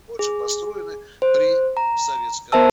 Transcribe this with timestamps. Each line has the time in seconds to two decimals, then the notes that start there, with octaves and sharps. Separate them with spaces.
0.19 G#4
1.22 C5
1.77 A#5
2.52 B3 A#4 C5 E5 A5 E6